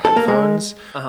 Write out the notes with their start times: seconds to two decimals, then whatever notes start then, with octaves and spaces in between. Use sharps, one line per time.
0.05 A4
0.16 A#3
0.28 G#3